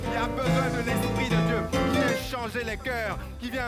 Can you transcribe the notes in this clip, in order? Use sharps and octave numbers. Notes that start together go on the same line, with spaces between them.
B2 F#3 A#3 D4 C5
E2 C#3 E3 C5
A2 E3 G3 A#3 C#4 C5
B4
A#4
C#3 E3 A3 B4
F2 C3 E3 A3 C#4 C5
D5
C#5
C5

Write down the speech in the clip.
Il y a besoin de l'Esprit de Dieu qui vient changer les cœurs, qui vient